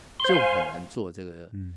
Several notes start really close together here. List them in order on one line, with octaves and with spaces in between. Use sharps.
C6 C5 F5 G#5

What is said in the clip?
就很难做这个、